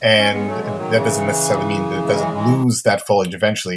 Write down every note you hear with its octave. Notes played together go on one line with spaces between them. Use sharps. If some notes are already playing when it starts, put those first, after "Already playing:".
C#4
G#3 B3
F#3 A3
E3 G#3
D#3 F#3
C#3 E3
A3
E3 G#3
E3 G#3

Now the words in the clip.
And that doesn't necessarily mean that it doesn't lose that foliage eventually.